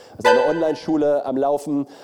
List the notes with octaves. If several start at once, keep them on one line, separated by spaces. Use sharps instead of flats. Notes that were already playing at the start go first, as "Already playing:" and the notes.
B4 A5 B5 G6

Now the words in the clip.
also eine Online-Schule am Laufen.